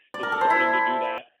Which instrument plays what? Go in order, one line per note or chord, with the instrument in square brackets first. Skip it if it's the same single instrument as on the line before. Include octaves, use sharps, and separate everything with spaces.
[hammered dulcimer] D5
A#4
A4
C5
E4